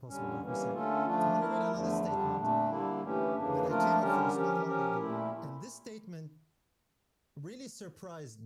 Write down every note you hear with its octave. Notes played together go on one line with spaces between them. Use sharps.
F2 D3 G3 C#4
E3 G3 A#3 C#4
D3 A3 C#4 F4 A4
F3 A3 D4 F4
F3 A3 E4 A#4
E2 D3 F3 A3
F2 D3 G3 D4
A#2 A3 D4
D3 G3 A#3 E4
G2 E3 A3 C#4 G4
F2 C#3 E3 A#3 D4
F3 A3 D4 F4 A#4
D3 G3 C#4 G4 A#4
F3 C#4 G4 A#4
F3 C#4 G4 A#4
A#2 A3 E4